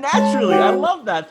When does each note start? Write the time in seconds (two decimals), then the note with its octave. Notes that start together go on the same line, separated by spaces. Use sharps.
0.13 G#3 C#4 C#5 A5
0.48 C4 F#4 G4 F#5